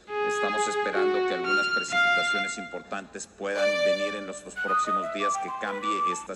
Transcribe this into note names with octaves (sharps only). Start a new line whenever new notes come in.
G#4
F#4
F6
F5
D5
F#6
D#6
D#5
E5
D6
G5
C6
B4
D6
D6
A5